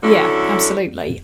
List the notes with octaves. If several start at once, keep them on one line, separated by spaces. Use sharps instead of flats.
D3 F#3 C#4 E4 F#4 A4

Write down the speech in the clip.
yeah, absolutely.